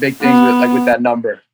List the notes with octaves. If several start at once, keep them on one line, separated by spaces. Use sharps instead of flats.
B3